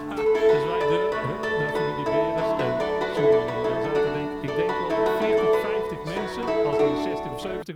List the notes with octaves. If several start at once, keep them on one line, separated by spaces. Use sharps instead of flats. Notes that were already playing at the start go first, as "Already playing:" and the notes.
Already playing: D3 A3
A4
B4
E4 A4
F#4 B4
A4 D5
B2 A3 F#4 B4
A4 D5
A4
F#4 B4
E4 A4
D3 F#3 A3 E4 A4
F#4 B4
A4 D5
F#4 B4
E4 A4
A4 D5
F#4 B4
B2 F#3 A3 E4 A4
A4
D4 F#4
A4 D5
F#4 B4
D3 F#3 A3 E4 A4
F#4 B4
E4 A4
A4 D5
F#4 B4
D5
A2 F#3 A3 F#4 B4
F#4
E4 A4
A4
D4 F#4
A2 A3